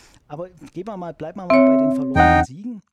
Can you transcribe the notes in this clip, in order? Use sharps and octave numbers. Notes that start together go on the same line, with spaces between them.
C4 C#5 E5
E2 D#4 F#5 G5